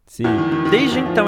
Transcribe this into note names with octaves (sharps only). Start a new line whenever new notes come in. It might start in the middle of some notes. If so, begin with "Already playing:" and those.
E2 E3
D#3
D#3
D#3
D#3
E2 E3
F3